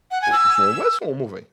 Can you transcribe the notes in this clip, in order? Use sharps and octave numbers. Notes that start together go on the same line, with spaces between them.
F#5
G#5
E6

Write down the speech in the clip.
Pô, Zomo é Zomo, velho.